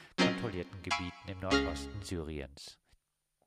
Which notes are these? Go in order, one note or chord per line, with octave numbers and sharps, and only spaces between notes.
F#3 C4 C#4 F4 A#4 D#5
F5 G#5 B5 C#6 E6 D7
C#2 C#4 G#4 F5 F6 A#6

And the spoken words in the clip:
kontrollierten Gebieten im Nordosten Syriens.